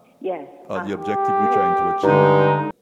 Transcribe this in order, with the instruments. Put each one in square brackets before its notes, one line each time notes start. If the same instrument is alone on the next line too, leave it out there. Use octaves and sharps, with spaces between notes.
[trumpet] G4
[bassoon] G2 [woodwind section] D3 G#3 D#4